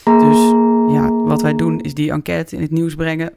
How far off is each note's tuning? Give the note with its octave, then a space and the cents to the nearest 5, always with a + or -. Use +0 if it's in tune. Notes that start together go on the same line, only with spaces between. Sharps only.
A#3 +0 G#4 +10 A#5 -5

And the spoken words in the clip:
Dus ja, wat wij doen is die enquête in het nieuws brengen.